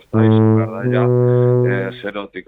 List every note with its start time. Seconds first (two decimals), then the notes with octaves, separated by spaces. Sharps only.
0.14 A2
0.83 B2